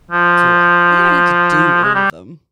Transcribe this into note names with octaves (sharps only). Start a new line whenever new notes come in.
F3
G#3
G3